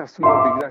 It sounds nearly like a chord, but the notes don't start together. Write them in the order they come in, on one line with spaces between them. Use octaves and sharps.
C6 E5 D6